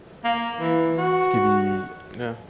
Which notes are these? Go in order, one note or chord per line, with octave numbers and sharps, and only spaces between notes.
A#3
E3
F#4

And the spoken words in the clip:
Skal vi ja.